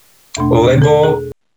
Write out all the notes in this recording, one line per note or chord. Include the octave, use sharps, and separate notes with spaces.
E2 B2 A3 D4
A4
G#4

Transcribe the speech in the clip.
lebo